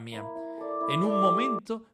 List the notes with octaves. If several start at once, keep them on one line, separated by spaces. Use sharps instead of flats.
A#3 E4
E4
A4 D5
E4
A4 D5
G3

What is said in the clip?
Mía, en un momento